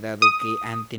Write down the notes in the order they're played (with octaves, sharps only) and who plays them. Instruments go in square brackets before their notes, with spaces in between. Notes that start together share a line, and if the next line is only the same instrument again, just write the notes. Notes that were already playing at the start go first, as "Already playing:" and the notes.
[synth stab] D#6